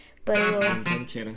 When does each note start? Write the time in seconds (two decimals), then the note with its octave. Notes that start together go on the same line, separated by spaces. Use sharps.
0.35 G#3
0.40 F#3
0.62 G#3
0.66 F#3
0.86 F3